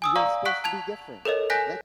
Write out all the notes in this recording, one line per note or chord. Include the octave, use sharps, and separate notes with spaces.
G#5 D#6 E6
D5 F5 A#5 C#6
F#5 C#6 F#6 B6 D7
A5 G#6 F7
A4 A#4 C#5 D#5
G#5 F#6 G6 A#6 B6